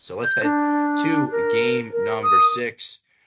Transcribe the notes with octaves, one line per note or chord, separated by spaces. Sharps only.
G6
D4
A#4
A#4
D#6